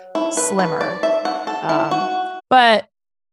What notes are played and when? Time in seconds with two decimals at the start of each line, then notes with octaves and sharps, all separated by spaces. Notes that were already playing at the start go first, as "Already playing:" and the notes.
Already playing: F#3
0.15 E4
0.37 B4
0.59 B4
0.81 D5
1.03 E5
1.25 F#5
1.47 A4
1.69 E4
1.91 F#4